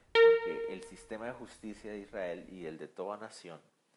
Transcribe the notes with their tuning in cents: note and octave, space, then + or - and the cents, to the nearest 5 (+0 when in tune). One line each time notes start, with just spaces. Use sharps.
A#4 -25